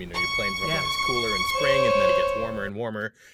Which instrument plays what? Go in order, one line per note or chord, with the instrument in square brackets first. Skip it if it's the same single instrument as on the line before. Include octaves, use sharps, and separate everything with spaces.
[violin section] C#6
[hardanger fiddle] C5 C#5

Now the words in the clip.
You know, you're playing from yeah. when it's cooler in spring, and then it gets warmer and warmer.